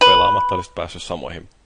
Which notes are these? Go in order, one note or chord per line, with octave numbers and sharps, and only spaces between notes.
B4